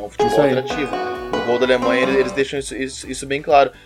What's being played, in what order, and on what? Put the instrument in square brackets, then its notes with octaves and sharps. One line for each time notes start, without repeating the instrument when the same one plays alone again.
[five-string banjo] G#4
B3
F#4
B4
C4
G3